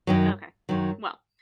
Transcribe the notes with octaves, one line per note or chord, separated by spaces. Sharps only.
F#2 D#3 F#3
F#2 D#3 F#3